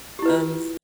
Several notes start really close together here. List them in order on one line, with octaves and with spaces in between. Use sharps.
G4 E4 B4 F4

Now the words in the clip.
Ähm,